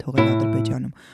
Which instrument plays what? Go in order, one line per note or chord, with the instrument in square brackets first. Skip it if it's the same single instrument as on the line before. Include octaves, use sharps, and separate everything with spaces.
[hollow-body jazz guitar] A2 E4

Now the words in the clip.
թողել Ադրբեջանում,